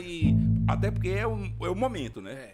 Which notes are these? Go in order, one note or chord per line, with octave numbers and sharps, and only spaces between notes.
A1 G#2 E3 A3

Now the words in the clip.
e. Até porque é o, é o momento, né?